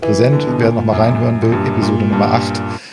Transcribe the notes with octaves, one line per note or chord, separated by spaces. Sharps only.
E3
D3
B2
A#2
F#2
A#2
G2
A#2
G2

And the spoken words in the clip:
präsent. Wer noch mal reinhören will, Episode Nummer 8,